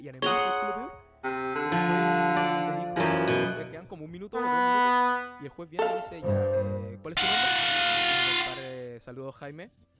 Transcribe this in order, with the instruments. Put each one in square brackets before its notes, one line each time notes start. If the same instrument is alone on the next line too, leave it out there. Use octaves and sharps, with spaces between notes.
[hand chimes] G#4 [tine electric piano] C#5 D#6 [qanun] F#5 A#5 C6
[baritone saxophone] C3
D3
[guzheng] F3
D5
[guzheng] F#2 E3 [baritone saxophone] F3
[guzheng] B2
[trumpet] B3
[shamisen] A4 F5
[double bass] G2 [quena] C5
[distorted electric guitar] F4 F#5